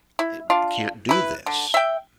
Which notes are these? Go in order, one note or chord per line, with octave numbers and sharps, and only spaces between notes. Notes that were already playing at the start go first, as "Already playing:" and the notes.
E4
D4 F4
E4 B4
D3
E5 G5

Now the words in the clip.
Can't do this.